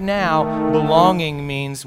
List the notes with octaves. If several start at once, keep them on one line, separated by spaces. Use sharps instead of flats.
D#3 A3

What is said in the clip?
now, belonging means